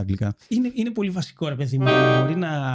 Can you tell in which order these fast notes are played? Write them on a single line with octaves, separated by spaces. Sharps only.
G3 A3 D#4 G4 F#3